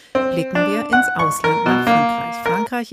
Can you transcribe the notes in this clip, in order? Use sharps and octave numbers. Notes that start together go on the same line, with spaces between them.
C4
D4
F#5
C#6
A#4
B2
A#3
A#4